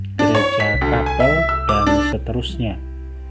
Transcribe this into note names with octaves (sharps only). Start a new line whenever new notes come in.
D4
C#5
B6
D2
G#5
E5
E6
D6
D4